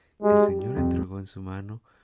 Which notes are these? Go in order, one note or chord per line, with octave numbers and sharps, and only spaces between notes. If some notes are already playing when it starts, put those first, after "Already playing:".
G3 G#3
G3
G3
F2